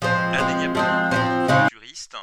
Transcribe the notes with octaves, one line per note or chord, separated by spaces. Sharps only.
F3 G#3 C4
F3 G#3 C4
F3 G#3 C4
F3 G#3 C4
C#3 G#3 C4 D#4